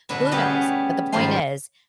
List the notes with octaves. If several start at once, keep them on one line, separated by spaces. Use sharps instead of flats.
B2 D3 D4 E4
G3 A3 B3 C#4 G4 G#4
G#2 D#3 F3 G3 C6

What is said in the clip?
Who knows? But the point is,